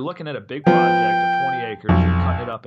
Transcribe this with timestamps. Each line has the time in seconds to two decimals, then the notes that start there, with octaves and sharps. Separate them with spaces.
0.66 F3 B3 G5
1.89 B1 F2